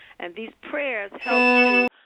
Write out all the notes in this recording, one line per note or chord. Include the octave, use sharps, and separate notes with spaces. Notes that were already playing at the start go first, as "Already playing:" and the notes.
B3 E7